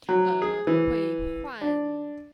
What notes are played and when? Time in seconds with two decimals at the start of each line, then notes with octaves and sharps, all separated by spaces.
0.09 F#3
0.42 G#4
0.67 E3
1.61 D4